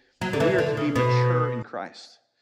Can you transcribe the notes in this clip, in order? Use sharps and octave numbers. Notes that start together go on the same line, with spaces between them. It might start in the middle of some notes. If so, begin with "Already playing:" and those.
F#3
D3
E3
D3
C#3
B2